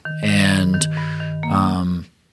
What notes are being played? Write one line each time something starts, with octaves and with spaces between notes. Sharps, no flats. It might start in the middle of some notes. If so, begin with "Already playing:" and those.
D#3
D#3
G2
D#3
G2
D#3
A#3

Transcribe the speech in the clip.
and um,